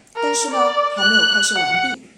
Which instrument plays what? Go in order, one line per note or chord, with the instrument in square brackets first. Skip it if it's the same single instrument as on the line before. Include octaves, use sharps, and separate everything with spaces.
[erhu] A#4
D5
F#6
F#5